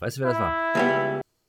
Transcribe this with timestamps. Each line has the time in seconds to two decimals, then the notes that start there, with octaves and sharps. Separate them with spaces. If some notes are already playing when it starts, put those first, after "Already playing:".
0.25 E4
0.75 C#2 G3 B3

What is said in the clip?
Weißt du, wer das war?